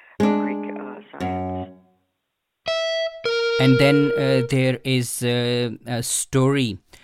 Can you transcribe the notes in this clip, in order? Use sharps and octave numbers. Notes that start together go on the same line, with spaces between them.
G#3 D4
F#2
E5
A#4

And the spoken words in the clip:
of Greek uh, Science. And then uh, there is uh, a story